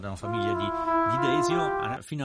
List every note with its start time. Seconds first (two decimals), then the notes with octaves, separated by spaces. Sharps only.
0.24 F4
0.54 E4
0.86 E4
1.18 F4
1.50 G4